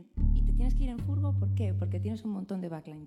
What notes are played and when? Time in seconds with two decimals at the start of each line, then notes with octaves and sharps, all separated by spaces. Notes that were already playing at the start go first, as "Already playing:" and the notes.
0.17 D1 D4
0.98 G2